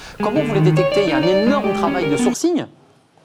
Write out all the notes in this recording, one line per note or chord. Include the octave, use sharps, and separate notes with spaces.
G#3
D3
D#3
C#5
D5
D#4
D5
G#3
G4
C#4
A#4
B3